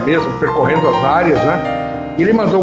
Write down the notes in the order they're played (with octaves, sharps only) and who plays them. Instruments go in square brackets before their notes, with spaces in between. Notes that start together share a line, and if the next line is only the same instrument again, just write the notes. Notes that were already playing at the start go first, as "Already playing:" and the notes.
Already playing: [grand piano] C2 A#2 F3 C6 D#6 F6
C2 A#5 D6
A5 C6
A#2 F3
A#5
C6
G5 A#5
D2
D#5 G5
C3 D#3
D5 F5
D2
D#3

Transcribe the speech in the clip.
mesmo, percorrendo as áreas, né? E ele mandou